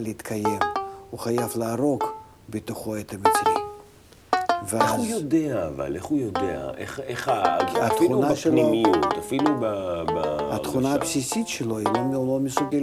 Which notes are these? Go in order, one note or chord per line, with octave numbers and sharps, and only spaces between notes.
A4
G#4
G4
G#4
A4
A4
G#4
A4
G#4
F#4
F4
D4
C4
G#3
C4
C4
A#3
A3
A3
G#3
G3
G#3
G3
G#3
A3
A#3
A3
E3
F3
G3
F#3
G3